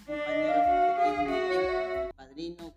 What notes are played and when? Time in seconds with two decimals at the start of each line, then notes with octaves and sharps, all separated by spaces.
0.09 D4 D5
0.29 D#5
0.49 F5
0.68 F#4
0.99 G#4
1.28 F#4 E5
1.49 C#5
1.69 E5
1.89 E5